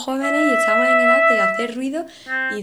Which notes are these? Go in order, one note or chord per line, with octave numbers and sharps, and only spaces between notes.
E5
C4